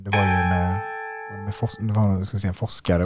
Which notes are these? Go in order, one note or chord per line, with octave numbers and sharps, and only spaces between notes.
A4 G5 G#5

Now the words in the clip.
Det var ju med, var det med fos, det var, jag ska säga, forskare.